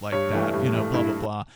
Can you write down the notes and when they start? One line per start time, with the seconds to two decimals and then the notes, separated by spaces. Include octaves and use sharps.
0.12 G2 C#5
0.32 E3 A3
0.53 G2
0.73 E3 A3
0.94 G2 E4